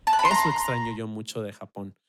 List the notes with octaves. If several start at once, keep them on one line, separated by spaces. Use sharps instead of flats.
A5
F#6
B5
C6
A#5